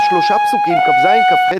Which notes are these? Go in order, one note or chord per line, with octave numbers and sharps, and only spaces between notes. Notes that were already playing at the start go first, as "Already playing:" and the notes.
Already playing: G#5
F5
F#5